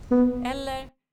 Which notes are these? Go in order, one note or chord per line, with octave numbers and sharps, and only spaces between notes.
B3